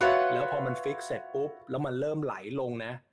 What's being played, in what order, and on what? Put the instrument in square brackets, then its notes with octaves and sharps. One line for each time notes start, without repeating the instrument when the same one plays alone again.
[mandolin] F4 B4 F#5 [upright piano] F#4 C#5 E5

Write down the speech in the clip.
แล้วพอมัน fix เสร็จปุ๊บ แล้วมันเริ่มไหลลงนะ